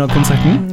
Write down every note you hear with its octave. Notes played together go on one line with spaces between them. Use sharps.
B1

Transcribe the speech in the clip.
av konserten?